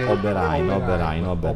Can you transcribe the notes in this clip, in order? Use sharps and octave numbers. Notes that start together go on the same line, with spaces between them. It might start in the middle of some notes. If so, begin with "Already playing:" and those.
F#4
G#4
A#4
F#4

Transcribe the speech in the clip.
No, Oberheim, Oberheim, Oberheim, Oberheim.